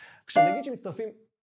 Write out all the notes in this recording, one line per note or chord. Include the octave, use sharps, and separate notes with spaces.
D4 F5